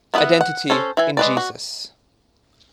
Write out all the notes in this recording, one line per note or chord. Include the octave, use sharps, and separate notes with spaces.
B3 E4 G#4 B4 F#5
F#5
C#4 A4 C5
E3 E5 G#5
G#3 B4 D5
F#4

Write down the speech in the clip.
identity in Jesus?